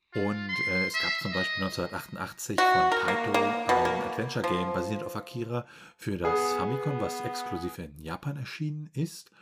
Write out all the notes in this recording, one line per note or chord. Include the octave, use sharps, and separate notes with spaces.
F4
C6
E5
D#5
F#4
A#4
A#3
A#3
B2
A#3
F3
B3 G#4 D#6
B3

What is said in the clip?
Und äh, es gab zum Beispiel 1988 von Taito ein Adventure Game basierend auf Akira für das Famicom, was exklusiv in Japan erschienen ist.